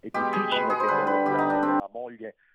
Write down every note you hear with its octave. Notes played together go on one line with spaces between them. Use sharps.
B2 G#3 G4
G#4
B2 G#3 B4
G#4
C5
D3 G3 B4
B4
D3 G3 G4
D#4
D4
D3 C4